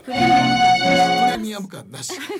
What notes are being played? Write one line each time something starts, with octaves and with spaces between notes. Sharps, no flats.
C2 A#2 F3 C4 F4 F#5
A#2 F3 G#3 C#4